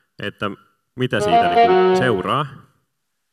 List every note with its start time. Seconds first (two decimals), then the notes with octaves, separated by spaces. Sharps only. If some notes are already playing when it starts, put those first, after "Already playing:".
1.19 G#3
1.31 A#3
1.43 F3
1.55 A#3
1.67 F#3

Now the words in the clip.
että mitä siitä niin seuraa,